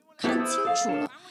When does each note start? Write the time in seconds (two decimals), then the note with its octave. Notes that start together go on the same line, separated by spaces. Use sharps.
0.24 B3 C4 E4 G4 A4
0.39 E4 C5 D#6 E6
0.65 A4 F5
0.88 D4 A4 A#4 C#5 A5